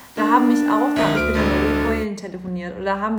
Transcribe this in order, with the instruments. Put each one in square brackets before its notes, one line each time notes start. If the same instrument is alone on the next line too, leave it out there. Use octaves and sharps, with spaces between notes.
[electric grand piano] A#3 [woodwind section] D4
[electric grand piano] C2 F#2 [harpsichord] D#3 G#3 E5
[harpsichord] D2 [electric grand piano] F6 D7
[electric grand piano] A1 F2 D3 [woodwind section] G#3 D4 A4